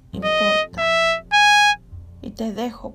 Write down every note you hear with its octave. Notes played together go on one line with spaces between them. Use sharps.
D#5
E5
G#5